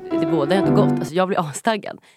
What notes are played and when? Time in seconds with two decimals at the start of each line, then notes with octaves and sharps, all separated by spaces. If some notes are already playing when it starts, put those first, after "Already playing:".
Already playing: F#4
0.11 E4
0.28 F4
0.46 F#4
0.56 E4
0.64 D3 G3 B3 F4
0.81 F4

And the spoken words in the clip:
det båda inte gott. Alltså jag blir astaggad.